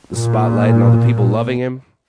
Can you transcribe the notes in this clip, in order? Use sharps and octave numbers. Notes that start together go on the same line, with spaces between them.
A#2